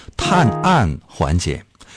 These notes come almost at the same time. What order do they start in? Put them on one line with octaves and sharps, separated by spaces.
F4 D#3 D#4 G#4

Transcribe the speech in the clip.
探案环节。